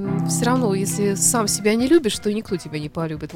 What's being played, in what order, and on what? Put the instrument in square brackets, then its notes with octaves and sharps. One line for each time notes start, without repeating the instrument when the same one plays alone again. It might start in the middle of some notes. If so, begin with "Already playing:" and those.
[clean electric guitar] C3 E3